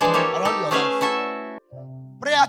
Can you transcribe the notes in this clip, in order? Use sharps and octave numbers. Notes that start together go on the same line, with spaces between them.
E3 F3 G#3 D4 G#4 C5
A#3 E4 G4 A4 C#5
D#4 G4 A4
A3 C#4 G#4 B4 E5 F5
E4 F#4 A4 E5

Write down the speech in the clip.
around your life? Prayer